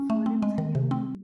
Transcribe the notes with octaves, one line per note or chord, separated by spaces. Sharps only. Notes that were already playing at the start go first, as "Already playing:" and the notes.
Already playing: C#4
A3
C4
G#3
D#3
C3
C4